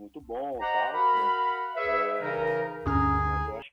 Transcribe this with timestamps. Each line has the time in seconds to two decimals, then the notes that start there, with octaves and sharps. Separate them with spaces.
0.60 G4 C5 D#5 F#5 A#5
0.94 F#4 A#4 F5 F#5 B5
1.76 G#4 B4 C#5 E5
2.20 C#3 E3 D#4 A#4
2.86 D2 G2 C#4 G#4 A#5 D#6 F6